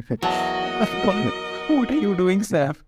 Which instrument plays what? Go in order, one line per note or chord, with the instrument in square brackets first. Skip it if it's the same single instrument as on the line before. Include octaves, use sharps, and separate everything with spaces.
[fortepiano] E2 A5 [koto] F#3 [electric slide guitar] F#4 [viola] A#4 D#5